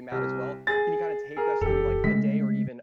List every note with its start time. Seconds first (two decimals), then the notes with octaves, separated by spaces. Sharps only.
0.11 C2
0.67 G#4 A6
1.37 G#4 A#4
1.61 E1 F2 G4 A4
2.04 C#3 G#3 A3 B6